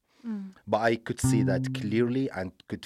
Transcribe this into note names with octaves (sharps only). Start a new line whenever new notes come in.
C3